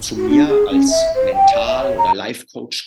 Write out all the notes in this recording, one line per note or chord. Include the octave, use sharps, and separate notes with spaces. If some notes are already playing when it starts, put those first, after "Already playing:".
F#4
D4
G#4
C#4
E5
C5
G5
D5
E5
C#5
A#5